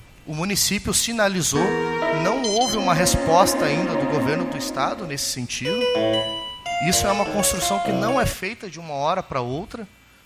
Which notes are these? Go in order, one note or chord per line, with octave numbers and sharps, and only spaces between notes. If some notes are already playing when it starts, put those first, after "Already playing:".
E2 B3 G#4 A#4
D#4 E4 E5
A#3 C4 C#4 D#4 F4
B4
B4
A2
B5
F5
A#2
A4
D#2
C#5
F4
C2
C#5